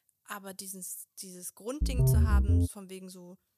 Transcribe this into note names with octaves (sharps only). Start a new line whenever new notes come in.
A1
C3
D#2
C2
F2